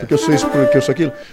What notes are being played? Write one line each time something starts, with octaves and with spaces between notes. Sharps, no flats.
A4
E4
C4
D4
D5